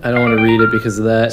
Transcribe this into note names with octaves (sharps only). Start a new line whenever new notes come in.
F5
D5
G5
A#5
F6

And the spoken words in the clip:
I don't want to read it because of that.